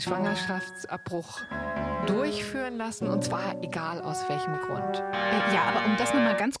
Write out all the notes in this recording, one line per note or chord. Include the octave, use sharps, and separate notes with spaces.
F#3
G#6
G#6
D2
D2
G#3
B2 F#3 G3 D4 C5
F#4
G3
A#2 A#3
D5